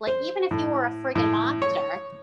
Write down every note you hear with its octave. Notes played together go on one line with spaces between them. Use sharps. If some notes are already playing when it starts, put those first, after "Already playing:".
C5
A2
A2
C#5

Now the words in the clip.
Like, even if you were a friggin' monster,